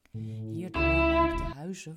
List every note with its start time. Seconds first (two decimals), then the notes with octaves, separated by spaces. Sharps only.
0.14 A2
0.75 C#2 E4
1.33 D#1